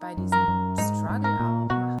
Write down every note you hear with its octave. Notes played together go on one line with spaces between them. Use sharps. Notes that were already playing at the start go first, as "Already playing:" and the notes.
Already playing: D#4
F#2
A#4
F#2
G#2 D#4
G#2
A#4
A#2
B2 F#4